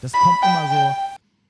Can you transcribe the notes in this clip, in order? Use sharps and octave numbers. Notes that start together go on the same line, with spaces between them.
B5
G5
G5